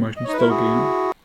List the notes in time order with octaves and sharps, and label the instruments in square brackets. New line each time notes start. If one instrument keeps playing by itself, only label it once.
[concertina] D#5
C#5
[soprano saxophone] D#4
[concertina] B4
[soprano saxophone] E4 [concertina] A#4
[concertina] E4 G#4 [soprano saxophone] F#4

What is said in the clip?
máš nostalgii, no.